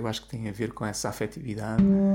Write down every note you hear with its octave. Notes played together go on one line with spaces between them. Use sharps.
G3